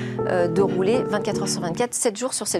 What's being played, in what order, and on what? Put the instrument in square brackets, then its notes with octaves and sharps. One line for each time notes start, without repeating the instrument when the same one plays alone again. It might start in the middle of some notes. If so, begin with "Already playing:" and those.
Already playing: [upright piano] B2 G#3
A4
A4
D3 G3 A#3 A#4
A4
D3 F#3 A3 A#4